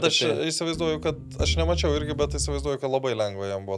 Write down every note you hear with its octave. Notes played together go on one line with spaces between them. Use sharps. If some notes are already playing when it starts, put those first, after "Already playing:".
E2
C3
D#2
B2
C#2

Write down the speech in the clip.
Bet aš tai- įsivaizduoju, kad aš nemačiau irgi, bet įsivaizduoju, kad labai lengva jam buvo